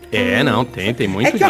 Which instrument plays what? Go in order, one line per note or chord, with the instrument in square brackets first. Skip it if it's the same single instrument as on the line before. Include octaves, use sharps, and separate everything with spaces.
[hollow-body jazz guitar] B3